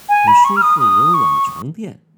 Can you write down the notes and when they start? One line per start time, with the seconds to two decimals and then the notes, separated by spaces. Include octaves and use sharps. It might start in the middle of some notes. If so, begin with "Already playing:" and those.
0.08 G#5
0.27 B5
0.44 C#6
0.56 F6
0.61 D#6
0.79 D#6
1.13 C#6